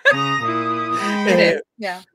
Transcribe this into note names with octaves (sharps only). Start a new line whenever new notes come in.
C#3 A#5 D#6 A#6
A#2 E4
G#3 G5 B5